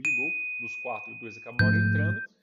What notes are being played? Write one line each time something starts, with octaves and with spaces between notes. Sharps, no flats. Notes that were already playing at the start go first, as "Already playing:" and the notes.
D#7
G#2 F3 A3 G6